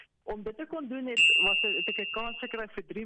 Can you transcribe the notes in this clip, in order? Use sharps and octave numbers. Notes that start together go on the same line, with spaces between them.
E7 F7